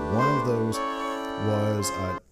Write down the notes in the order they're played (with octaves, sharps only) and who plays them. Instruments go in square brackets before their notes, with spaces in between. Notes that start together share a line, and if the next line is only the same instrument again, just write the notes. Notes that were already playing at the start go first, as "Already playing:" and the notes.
Already playing: [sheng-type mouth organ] A3 D4 G4 B4
[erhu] C5
[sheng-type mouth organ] C#4 E4 A4 D5 G5 [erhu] C#5
[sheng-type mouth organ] C#4 F4 G#4 [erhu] C5